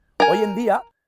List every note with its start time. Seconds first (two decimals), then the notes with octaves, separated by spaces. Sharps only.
0.20 A#4 G#5